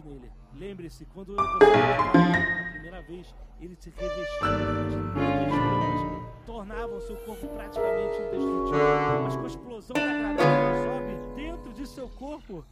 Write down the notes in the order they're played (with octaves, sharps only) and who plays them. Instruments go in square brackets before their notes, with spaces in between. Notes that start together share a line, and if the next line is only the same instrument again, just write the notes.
[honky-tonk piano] D6
G#4
B1
C6
F3
A#6
[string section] D5
[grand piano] G1 E6 F#6 [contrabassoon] D#2
[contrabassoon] D3 [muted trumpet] C#4 [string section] F4
[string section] A#1 D#2 [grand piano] F3 D4 [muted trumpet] B5
[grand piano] D#4
[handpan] A#4
D4
G#4 A#4 E5
C#4 F#4
[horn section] D3
[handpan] C3 E4
[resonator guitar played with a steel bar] D4
D3 G#3 B3 F4 C#5